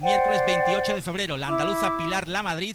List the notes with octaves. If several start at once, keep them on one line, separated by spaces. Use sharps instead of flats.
C5 D5 F#5 G5
E4 D6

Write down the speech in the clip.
miércoles 28 de febrero. La andaluza Pilar La Madrid